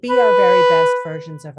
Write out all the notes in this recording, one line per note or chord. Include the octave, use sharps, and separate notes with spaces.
B4